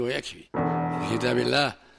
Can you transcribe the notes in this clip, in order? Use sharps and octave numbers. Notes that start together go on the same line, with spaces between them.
E1 E2 D3